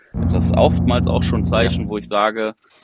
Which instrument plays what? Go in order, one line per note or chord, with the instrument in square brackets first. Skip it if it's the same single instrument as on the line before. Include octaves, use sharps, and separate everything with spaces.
[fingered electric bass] C2 F2 A#2